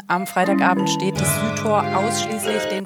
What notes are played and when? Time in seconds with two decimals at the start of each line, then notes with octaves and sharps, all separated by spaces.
0.10 F5
0.43 G3 C#4 E4
0.77 D#3 A5
1.15 G#2 D3 G#3 E5 D6 D#6
1.76 F4 G4 F5
2.43 D#4 G4 A4 C5 F#6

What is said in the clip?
am Freitagabend steht das Südtor ausschließlich den